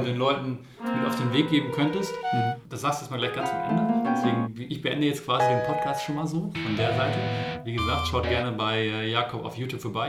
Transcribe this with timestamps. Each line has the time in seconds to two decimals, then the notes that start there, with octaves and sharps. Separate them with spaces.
0.79 A#3 C4
1.18 B4
1.65 A#4
2.24 F#5
3.22 G#4
3.39 F4 C5 F5 F#5 B5
3.69 A3
3.89 A#3
4.04 B2 C#4 G5
4.22 G#3 A#3 C4 C#4 F4
5.39 B4 D#5 G#5
6.55 D#2 E3 E4 C#7
6.79 A2 B3 E5 F5
7.78 E2 C6 D6
8.24 A#2 C#4 F#4 D5 D#5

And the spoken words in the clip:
du den Leuten mit auf den Weg geben könntest. Mhm. Das sagst du jetzt mal gleich ganz am Ende. Deswegen, ich beende jetzt quasi den Podcast schon mal so von der Seite. Wie gesagt, schaut gerne bei äh, Jakob auf YouTube vorbei.